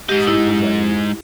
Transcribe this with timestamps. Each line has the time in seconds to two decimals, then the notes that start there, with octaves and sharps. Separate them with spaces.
0.09 G#2 G4 D#5
0.27 E4